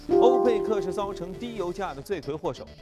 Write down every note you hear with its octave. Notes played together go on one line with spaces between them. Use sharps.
D#4 F4 G4